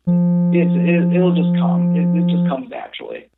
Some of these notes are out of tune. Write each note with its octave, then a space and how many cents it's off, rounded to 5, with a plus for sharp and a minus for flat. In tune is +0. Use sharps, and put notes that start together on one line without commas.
F3 +5